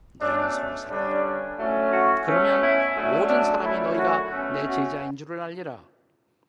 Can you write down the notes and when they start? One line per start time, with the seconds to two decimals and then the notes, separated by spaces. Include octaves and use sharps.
0.20 B2 A3 C#4 D4
0.89 G2 D3 G3 C#4 D4
1.57 A2 F#3 A3 C#4
1.92 F#4
2.27 B2 A3 C#4
2.61 E4
2.95 D3 F#3 A3 C#4
3.29 D4
3.63 F#2 D3 A3 C#4 E4
3.98 F#4
4.32 B2 A3 C#4
4.67 F#4